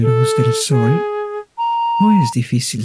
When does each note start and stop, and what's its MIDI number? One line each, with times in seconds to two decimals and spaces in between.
0.01 0.58 69
0.70 1.38 68
1.58 2.28 82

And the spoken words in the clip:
luz del Sol, no es difícil